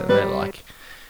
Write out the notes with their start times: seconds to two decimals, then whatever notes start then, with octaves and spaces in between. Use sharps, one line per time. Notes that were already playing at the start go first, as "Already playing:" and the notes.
Already playing: F#3
0.09 G3 B4